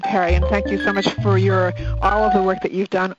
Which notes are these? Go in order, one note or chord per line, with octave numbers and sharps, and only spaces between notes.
G5
D2
C5
D4
G#6
B6
A2
D5
A1
F#6
F#5
A#6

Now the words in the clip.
Parry, and thank you so much for your all of the work that you've done